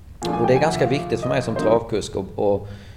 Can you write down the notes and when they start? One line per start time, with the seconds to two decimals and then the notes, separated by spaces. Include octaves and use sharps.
0.22 A#2 F3 A3 D4 G#5
0.33 G#5
0.44 G5
0.56 G#5
0.63 F#5
0.72 E5
0.81 F5
1.23 D#5
1.56 D3 F#3 A#3 D#4 C5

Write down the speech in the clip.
Och det är ganska viktigt för mig som travkusk att,